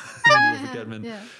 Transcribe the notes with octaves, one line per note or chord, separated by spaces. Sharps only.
A#5
D5
G#5